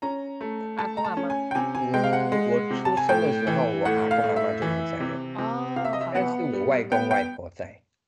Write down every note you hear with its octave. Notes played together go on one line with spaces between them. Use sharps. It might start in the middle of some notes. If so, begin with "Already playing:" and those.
C#4 A#5
A3
A3 A5
A#5
A5
C#4
G#5
G5
C3 G#5
G#5
G#3 G5
F5
F#5
G#3
C3
A5
G#5
A2 G5
E3
A2 F#5
F5
A2
E5
E3
C3
C3
C3 F5
E5
D#5
E5
B3 F#5
G3
B3 G5
G5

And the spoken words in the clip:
阿公阿妈，嗯，我出生的时候，我阿公阿妈就不在了，哦，好，但是我外公外婆在。